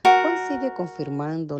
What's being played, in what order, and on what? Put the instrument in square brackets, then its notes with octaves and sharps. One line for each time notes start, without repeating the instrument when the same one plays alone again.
[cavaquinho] F#4 A#4 F#5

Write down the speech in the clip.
Juan sigue confirmando